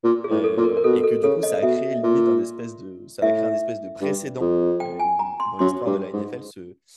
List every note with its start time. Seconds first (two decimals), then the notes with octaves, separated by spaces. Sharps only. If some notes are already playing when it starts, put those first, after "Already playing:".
0.04 A#2
0.24 G#4
0.31 A2
0.44 A4
0.57 A#2
0.64 A#4
0.77 A#4
0.84 B2 A4
1.03 A4
1.23 C#3 A4
1.43 D#5
1.63 B2 E5
2.03 A#2
3.22 A2 E5
4.02 G2
4.41 F2
4.80 G5
4.99 G#5
5.19 A#5
5.40 C6
5.59 F#2 C6
5.86 G2
6.13 G#2